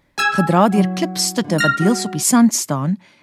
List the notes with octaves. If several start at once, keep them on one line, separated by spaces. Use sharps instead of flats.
G#4 G#5 E6 G#6
F#3 E4 F#5
D3 G#3
F6 A#6
G3 F#4 G4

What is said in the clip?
gedra deur klipstutte wat deels op die sand staan